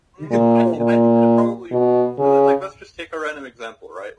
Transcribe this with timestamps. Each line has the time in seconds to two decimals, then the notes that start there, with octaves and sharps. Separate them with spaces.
0.30 A#2
0.78 A#2
1.72 B2
2.19 C#3